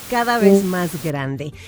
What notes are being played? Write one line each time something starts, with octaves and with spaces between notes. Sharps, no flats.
G3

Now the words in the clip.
cada vez más grande.